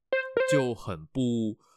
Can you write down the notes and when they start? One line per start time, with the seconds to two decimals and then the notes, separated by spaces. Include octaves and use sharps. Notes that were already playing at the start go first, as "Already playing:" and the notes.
0.13 C5
0.37 A#4
0.40 C5